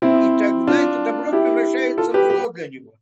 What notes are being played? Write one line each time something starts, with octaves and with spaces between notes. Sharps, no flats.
C4 E4
D4 F4
E4 G4
F4 A4
G4 B4
G4